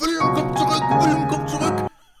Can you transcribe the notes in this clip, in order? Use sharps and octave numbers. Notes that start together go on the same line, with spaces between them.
C#2 B2 F#3 C#6
G#5
A#5
D#2 C#3 G#3 G#5
G#2 F#3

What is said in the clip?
Willem, kommt zurück! Willem, kommt zurück!